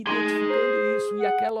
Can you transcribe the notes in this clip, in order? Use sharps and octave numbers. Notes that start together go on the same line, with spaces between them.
D#4 G#4 C6
C5
F#5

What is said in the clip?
identificando isso e aquela